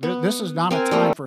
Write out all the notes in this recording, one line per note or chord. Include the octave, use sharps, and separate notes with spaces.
B3
C4 A#4 G#5
G3 A3 A#3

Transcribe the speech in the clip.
this is not a time for